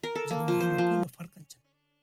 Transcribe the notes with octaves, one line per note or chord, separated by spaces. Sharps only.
A#4
A4
A#3
F3
C5
F3